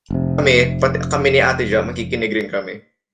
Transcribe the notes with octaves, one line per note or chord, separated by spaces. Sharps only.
F1 C3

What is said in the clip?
kami, pati kami ni Ate Ja, makikinig rin kami